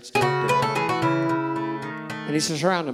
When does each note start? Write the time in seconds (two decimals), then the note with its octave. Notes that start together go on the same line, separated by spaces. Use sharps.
0.15 G#4
0.21 C#3 F#4
0.48 A3 B4
0.62 A4
0.75 E3 G#4
0.89 F#4
1.02 C#3 E4
1.29 C#3
1.56 A3
1.82 D#3
2.10 A3